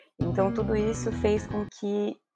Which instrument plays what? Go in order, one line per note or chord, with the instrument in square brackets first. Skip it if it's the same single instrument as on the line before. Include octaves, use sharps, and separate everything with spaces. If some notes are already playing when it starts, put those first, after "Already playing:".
[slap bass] B2
A#3
C2
D3
B2
E2
G#2
A2